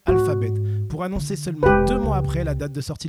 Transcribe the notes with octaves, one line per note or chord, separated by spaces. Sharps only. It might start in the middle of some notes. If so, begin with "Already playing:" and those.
G#2 F#4
D3
F1 G#3 G4 B4
C#2